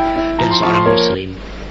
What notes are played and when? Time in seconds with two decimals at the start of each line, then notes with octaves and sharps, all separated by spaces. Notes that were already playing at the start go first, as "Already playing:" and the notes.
Already playing: E4 G5
0.16 E4
0.39 F3 A#5
0.51 C6
0.62 F3 C#6
0.74 C6
0.86 A#3 C#5